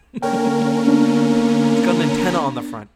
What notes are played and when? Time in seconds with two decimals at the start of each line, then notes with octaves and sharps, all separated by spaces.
0.22 D3 A#3 C#4 A#4 G5
0.87 B3 D4